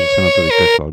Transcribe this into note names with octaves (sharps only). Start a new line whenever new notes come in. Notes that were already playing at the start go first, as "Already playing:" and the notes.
Already playing: C#5
A#4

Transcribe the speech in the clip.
že se na to vykašlal,